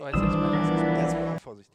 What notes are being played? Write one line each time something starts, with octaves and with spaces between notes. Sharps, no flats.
A#1 D#3 E3 G3 D4 C5 D#6 E6
F3 B3 A#4